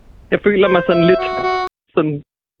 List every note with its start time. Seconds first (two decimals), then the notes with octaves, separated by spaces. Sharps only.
0.60 C5
0.89 E5
1.18 F#4
1.43 F#4